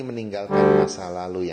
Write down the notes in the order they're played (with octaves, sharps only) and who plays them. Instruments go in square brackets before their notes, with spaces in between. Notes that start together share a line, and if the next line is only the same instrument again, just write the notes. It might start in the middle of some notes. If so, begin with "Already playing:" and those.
[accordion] D2 D3 G3